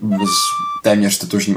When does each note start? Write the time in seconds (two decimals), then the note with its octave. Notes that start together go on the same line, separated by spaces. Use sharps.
0.11 E5
0.18 A#5
0.25 D6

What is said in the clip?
s téměř totožným